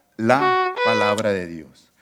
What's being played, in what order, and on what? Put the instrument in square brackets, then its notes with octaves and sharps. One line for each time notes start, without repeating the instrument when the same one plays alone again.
[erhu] F#4
B4